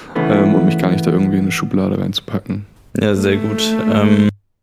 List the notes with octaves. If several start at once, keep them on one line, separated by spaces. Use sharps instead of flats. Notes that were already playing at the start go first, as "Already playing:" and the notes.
C#3 E3 A3 B3
A3